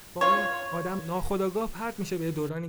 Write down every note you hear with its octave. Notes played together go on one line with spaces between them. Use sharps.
F4 C#5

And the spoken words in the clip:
با اون آدم ناخداگاه پرت میشه به دورانی